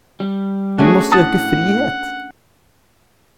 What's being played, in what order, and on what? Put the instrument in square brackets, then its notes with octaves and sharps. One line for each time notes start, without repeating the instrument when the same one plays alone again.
[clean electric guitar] G3
[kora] A3 C#4 D4 [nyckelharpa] F#4 G#4
[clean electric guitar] A2 [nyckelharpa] F#5 [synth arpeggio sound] A5 D#6 A6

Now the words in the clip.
Vi må søke frihet.